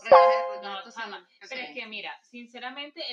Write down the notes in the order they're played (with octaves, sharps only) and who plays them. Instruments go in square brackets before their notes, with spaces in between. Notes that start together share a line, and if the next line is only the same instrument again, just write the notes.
[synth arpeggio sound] C5 F5 G#5 C6